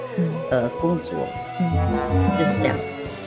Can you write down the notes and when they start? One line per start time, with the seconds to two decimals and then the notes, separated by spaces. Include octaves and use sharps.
1.71 F2
1.87 C#2
2.10 F#2
2.28 G3
2.57 G#2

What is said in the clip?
嗯、呃工作，嗯，就是这样子，